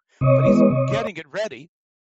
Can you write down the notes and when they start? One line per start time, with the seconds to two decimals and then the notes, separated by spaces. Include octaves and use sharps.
0.21 C3 C#5 D#5
0.46 E3 G#3 B3
0.70 C3